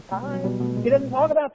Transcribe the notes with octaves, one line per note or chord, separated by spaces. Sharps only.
B2 A3
G3
B2
F#3
B2 G3
B2 A3
A#2 G#3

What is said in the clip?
tithe. He doesn't talk about